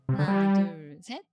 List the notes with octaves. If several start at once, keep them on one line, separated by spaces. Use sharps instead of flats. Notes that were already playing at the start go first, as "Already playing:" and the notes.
C3
D3
G3